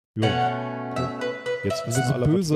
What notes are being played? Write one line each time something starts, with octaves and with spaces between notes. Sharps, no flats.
B2 A3 C#4 F#5
E5
B4
B4
E5
F#5